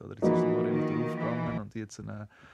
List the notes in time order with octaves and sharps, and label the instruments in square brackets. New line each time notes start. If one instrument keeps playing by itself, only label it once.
[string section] E3 [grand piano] F3 A#3 D#4 F#4 B4
[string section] D#3
E3